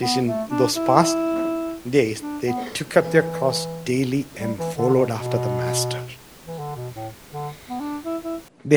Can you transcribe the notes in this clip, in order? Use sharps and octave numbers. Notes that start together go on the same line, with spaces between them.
B3
A3
D4
E4
D4
B3
E3
G3
E3
D3
B2
B2
E3
D3
B2
A2
D3
B3
D4
E4
E4